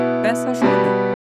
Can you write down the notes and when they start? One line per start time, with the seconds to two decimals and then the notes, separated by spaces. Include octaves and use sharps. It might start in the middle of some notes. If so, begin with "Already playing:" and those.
Already playing: B2 B3 E4
0.62 B2 G3 B3